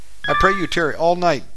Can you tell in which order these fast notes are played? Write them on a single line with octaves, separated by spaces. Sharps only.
G#6 D6 A6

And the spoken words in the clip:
I pray you tarry all night.